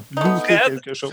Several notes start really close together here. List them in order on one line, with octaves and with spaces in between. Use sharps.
D#4 A3 B3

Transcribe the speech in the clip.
Looter Fred, quelque chose.